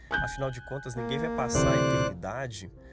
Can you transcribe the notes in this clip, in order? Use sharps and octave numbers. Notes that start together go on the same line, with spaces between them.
G#5 F#6 G6
A#3
D2 C3 E3 C5 D5 F#6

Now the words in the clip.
Afinal de contas, ninguém vai passar a eternidade